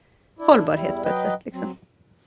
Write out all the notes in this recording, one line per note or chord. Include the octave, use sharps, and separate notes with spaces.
D4 E4
E2 G3 E4
F#3 B4 D#5 G5
F#3 C4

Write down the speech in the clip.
hållbarhet på ett sätt. Liksom.